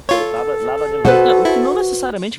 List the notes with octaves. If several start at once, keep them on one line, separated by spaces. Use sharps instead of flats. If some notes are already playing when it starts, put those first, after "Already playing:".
F4 A4 C#5
B2 F#4 B4 C5 F#5
E4 F#4